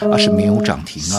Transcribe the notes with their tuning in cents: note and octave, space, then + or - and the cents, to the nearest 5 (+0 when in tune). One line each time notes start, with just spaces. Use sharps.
G#3 +0 G#4 +0 E5 -40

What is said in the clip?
啊，是没有涨停啊。